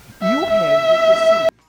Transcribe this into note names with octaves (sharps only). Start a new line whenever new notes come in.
E5
E5